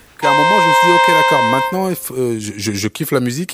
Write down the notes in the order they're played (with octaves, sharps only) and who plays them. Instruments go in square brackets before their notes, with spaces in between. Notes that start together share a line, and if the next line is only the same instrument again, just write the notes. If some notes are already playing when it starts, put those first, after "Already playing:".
[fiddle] C5 [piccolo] A#5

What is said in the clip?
qu'à un moment, je me suis dit, ok, d'accord, maintenant, je, je, kiffe la musique,